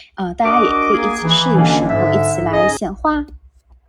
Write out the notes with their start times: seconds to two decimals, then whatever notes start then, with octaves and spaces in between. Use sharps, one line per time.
0.45 D4 F#4 A#4 D#5 D6
0.94 A#3 G#4
1.23 E3
1.55 B2 D3 F#3 A#3 C#4 D4
1.89 G#2 D3 E5
2.52 C#4 D#4 G#4 D#5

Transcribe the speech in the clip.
呃，大家也可以一起试一试，然后一起来显化。